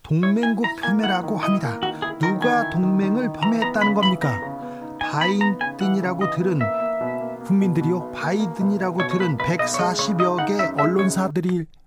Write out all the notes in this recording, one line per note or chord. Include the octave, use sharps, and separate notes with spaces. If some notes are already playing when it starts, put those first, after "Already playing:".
E4 C#5
E4 G#5
E4 A#5
A#3 G#5
E4 F#5
D#3
E4 D#5
A#3
D#3 F#4
E4 G#4
D#3 A#4
D#3 G#5
E4
D#3
D#3
D#3
E3 A#5
B3 A#5
C#3 B5
E3 B5
B3 A#5
C#3
B3
D#4
D#4 G#5
B3 B5
B3 A#5
C#3 G#5
E3 F#5
C#3
E3 D#5
B3
A#3 E5
A#3
B2
A#3
A#3
B2
B2
B1
A#3
A#3
B1
B1
B2 C#5
C#5
A#3 B4
B1 B4
B1 D#5
C#5
G#3 D#5
C#3 C#5
D#4 D#5
D#4 F#5
F#2 E5
G#3 E5
F#2 C#5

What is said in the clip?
동맹국 폄훼라고 합니다. 누가 동맹을 폄훼했다는 겁니까? 바이든이라고 들은 국민들이요. 바이든이라고 들은 140여 개 언론사들이